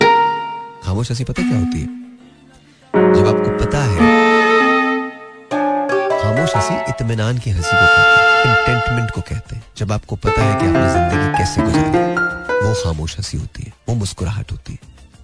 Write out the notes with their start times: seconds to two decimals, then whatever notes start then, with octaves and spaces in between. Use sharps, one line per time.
0.01 A#4
1.37 B3
2.94 G#2 F#3
4.00 A#3 A4 D#5
4.61 C4
5.51 F3 D4 C#5 G#5
5.89 C#4 G4 G#6
6.10 E4 D#5 E5 B5
6.37 F#4 E5 B6
6.54 F#3 A3 G#5 A#5 E6
7.64 A4 F5
10.27 A4
10.41 C3
10.60 E3
10.75 C3
10.94 F4
11.12 D3
11.34 G#5
11.59 A2
11.74 D#3
11.94 F3
12.17 F6
12.49 B4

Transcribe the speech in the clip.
खामोश हँसी पता क्या होती है? जब आपको पता है, खामोश हँसी इतमान की हँसी को कहते हैं कंटेंटमेंट को कहते हैं। जब आपको पता है कि आपने ज़िंदगी कैसे गुजारी है, वो खामोश हँसी होती है, वो मुस्कुराहट होती है।